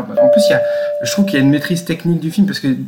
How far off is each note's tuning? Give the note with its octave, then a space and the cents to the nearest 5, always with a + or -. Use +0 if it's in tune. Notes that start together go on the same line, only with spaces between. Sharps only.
D5 +0 F5 +0